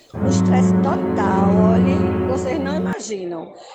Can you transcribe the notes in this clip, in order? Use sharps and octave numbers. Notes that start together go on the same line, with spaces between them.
F2 G#2 F#3